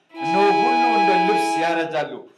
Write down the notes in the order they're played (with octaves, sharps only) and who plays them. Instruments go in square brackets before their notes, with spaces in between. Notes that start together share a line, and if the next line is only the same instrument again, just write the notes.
[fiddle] E4 G#5